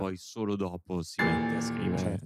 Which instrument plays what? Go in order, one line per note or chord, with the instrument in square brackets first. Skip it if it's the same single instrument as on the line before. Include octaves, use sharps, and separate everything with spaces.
[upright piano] D#1 A#2 E3 A6 C7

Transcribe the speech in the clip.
poi solo dopo si mette a scrivere, Certo.